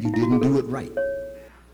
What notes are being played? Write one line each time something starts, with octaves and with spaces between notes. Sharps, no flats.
D#4
E4
F#4
G#4
A4
C#5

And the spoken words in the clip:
You didn't do it right.